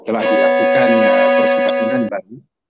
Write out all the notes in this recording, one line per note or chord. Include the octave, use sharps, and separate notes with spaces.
B3 C#5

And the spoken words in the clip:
telah dilakukan uh, persempadanan baru